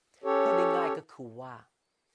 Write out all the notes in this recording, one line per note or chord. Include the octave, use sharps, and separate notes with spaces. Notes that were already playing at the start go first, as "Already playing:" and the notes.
C#4 G4 A4 C#5